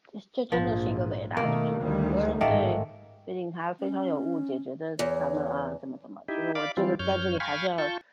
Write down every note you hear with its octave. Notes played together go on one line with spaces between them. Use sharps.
A#1 G#2 F3
B2 D#3 A3 A#3
D2 D#3 G3
A1 G#2 D#3 A3 A#3
C#4
E2 C#5
D#4 E4 G4
D5 F5 B5 D6
E3 G3 C4 F4
F#2 C#5 F6 G6
F5 G5 G#5 B5 C#6 F6
F4 A5 C#6 G6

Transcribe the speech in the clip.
这真的是一个伟大的职业，很多人对。对警察非常有误解，觉得他们啊怎么怎么。其实我这个在这里还是要